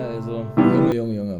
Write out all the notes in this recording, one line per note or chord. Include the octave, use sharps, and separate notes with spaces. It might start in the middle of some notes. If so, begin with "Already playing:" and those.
Already playing: C3 A3
C3 E3 G3 B3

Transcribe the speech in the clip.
Also, Junge, Junge, Junge.